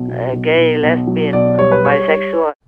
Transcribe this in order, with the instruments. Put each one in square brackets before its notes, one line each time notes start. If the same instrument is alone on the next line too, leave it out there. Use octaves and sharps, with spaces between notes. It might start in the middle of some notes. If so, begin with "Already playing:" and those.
Already playing: [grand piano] B1
B2
B1
B1
B1
F#3
B1 D5
G3 C#5
B4
G3 C#5
G3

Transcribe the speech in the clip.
uh, gay, lesbian, bisexual.